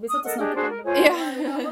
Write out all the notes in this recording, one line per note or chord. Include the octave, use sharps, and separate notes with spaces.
D#6
A4 A#4 D#5 F#5
D4 G4 G#4 D#5
D4 F#4 G#4 C5
A#4
F4 C5 C#5 G#5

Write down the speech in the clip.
Vi satt og snakket om det var Ja.